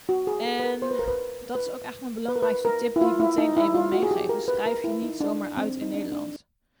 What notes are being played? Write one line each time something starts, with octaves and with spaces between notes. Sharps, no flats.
F#4
G#4
A4
B4
A#4
C5
B4
A#4
B4
B4
B4
A#4
B4
A#4
E4
F4
E4
D#4
E4
F4
F#4
G#4
G4
A#4
B4
A#4
E4
D#4
D4
C4
D#4
D4
D4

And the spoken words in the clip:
En dat is ook eigenlijk mijn belangrijkste tip die ik meteen aan je wil meegeven. Schrijf je niet zomaar uit in Nederland